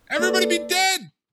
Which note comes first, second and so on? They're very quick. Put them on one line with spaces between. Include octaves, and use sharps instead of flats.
D5 A#3 A4 B4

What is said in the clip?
Everybody be dead.